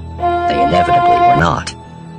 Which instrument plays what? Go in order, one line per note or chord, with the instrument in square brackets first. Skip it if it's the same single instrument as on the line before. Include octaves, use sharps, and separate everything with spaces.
[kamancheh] F4